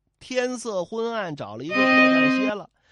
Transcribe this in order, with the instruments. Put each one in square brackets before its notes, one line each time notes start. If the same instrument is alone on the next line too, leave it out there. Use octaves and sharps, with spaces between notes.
[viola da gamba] C4 D#5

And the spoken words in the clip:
天色昏暗，找了一个客栈歇了，